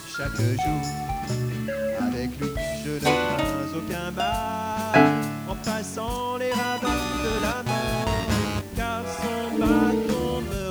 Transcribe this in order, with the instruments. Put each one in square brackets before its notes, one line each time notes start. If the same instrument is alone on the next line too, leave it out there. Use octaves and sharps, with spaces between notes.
[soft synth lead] F6
A2
F#5
G5
B2
C#5
B3
A4
E5
[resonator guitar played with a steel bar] B3 D4 F4 F#4 B4
D#4
F5
[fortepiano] D3 E5 G#5
[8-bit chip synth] B5
B1 D4 D#6
B2 G#5
A1 F#2 A#5
D2 G#2 G#3
[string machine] B4 E5 F5 G#5 D6
A3 D4 D#4 A4 A#4
D#2 F4 D5